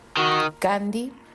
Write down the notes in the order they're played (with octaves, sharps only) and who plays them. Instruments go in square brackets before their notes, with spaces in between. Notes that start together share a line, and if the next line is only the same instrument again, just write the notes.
[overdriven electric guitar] D#3 [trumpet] F#4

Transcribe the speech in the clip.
Candy